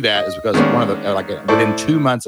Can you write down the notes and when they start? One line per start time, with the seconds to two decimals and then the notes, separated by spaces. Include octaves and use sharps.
0.15 D#5
0.54 D#3 G#3 A#3 B3 C#4 D4
1.48 A2 E4 A4 C5 D5 C#6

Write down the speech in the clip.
that is because one of the, like, uh, within two months